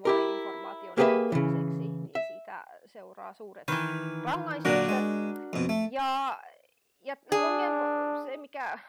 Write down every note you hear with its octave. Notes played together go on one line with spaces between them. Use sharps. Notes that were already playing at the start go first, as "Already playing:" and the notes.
E4 G4 A#4
A#3 G4 G#4 A#4 B4 E5
C#3 E3
E5
D#3 E3 B4
A#2 D3 F#3 D4 F#4 A#4
G#3
F2 B2
A3
D4 G#4